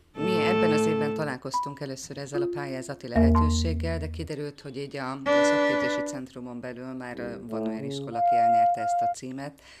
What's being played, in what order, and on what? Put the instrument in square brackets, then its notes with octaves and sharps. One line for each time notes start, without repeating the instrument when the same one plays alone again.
[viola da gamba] A2 A3 A4
[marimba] B5
F4
E2 A#3 A#4 E5
A5 C6
[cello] D4 B4
[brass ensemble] C2
A2
C#3
F5
F5